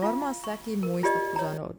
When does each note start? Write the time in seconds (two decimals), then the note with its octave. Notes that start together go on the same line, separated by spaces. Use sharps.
0.02 F4 F5
0.44 C#6
0.83 A#4
1.03 F4 G4 D5 D#5
1.36 C#5 A#5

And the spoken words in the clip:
varmaan säkin muistat, kun sä, on,